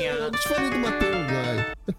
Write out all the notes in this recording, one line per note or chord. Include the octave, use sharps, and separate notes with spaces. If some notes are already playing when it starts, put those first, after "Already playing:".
D5
G5
F#4
G#4
D4
A4
F5
D#4
F#5
A4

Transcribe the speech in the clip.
eu. a- Eu te falei do Matheus, Joai.